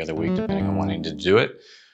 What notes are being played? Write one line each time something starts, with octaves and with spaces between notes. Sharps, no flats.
G#2
F#3
A3
G3
G2